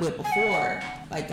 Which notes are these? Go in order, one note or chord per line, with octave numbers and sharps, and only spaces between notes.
G#5
F#5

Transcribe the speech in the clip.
with before, like